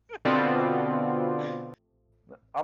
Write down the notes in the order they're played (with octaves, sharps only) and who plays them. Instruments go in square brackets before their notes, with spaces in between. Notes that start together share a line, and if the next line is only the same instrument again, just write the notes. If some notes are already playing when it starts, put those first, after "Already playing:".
[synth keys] B2 D3 B3 C4 F4 D5